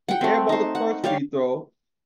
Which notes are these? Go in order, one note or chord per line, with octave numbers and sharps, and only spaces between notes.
F#5 G5
A3 C4
D#4 C5
F#5
G3 G4 C#5 F5